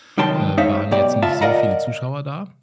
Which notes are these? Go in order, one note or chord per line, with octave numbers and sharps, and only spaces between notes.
C2 D#3 F#3 G5 A5 C6
G#3 D#4 C5 C#5 E5 F5
B1 B2 G4 D5
C#2 F4 E5 A5
A#4 D5 D#5 F5 F#5 A#5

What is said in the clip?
äh, waren jetzt nicht so viele Zuschauer da.